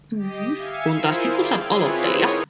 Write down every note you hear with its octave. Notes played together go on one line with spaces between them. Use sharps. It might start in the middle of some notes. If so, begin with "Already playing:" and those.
G4 D#5
E5 F5 G#5 G#6 C#7
E4 F4 G#4 A#4 C5
D5 F5 G5
C4 E4 F4 G#4 B4 C#5
D#4 A#4 C#5 D#6